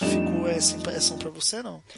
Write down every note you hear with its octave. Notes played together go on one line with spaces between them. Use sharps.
F2 G3 A3 D4 D#4 E7